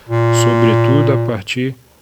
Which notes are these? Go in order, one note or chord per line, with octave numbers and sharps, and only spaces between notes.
A#2